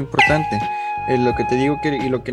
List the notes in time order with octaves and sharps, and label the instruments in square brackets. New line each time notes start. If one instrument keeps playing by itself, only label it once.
[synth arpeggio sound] G5 B6 E7 [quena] G#5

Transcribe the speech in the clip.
importante. Eh, lo que te digo que, y lo que